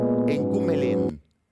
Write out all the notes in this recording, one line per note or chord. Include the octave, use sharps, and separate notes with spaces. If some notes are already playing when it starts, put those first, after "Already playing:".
Already playing: A#2 G#3 B3
G#2 F#3 C#4 B4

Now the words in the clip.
en Cumelén,